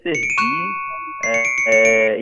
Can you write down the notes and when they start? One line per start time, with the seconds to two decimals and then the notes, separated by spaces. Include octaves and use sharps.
0.15 C#7
0.23 D7
0.30 D#7
0.38 C#6 F#6 E7
1.23 C7
1.34 C#7
1.45 D7
1.58 C#7
1.72 C#7
1.85 D7